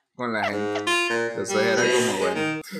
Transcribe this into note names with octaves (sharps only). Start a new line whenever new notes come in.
G#2
F4
A#2
A#2
G3
B2
G#3
D#3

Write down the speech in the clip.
con la gente. Entonces era Sí. como bueno.